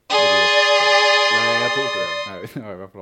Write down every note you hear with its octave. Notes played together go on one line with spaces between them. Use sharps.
G#4 D5 C6 D#6